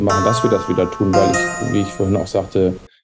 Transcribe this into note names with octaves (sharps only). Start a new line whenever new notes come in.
A3
F3
D#5